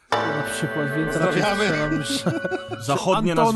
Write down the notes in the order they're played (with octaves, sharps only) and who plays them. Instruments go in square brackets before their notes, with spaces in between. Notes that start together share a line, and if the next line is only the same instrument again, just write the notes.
[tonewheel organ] A2 C#5 F#6 [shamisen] E3 D5 [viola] A3 B3 [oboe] G4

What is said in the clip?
y, na przykład, więc Pozdrawiamy. strzelam, że Zachodnie Antonow.